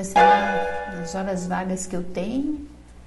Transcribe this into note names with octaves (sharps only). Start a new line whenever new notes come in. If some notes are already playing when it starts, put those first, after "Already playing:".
B4 D5 F5 G#5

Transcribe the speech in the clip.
assim: ah, nas horas vagas que eu tenho,